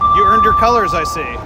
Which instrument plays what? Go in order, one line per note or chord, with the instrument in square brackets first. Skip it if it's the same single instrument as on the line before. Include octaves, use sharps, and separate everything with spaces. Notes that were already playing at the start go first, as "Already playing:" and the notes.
[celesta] D6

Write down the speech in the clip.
you earned your colors, I see.